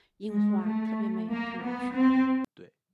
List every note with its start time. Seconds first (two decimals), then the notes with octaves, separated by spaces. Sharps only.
0.31 G#3
0.64 A3
1.29 A#3
1.63 B3
1.94 C4